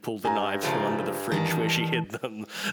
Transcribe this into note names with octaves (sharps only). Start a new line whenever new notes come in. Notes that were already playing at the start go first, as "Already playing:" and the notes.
G2 G#5 A#5
C#3 F3 A3
D#3 E3 G3 A5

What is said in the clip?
pull the knives from under the fridge where she hid them.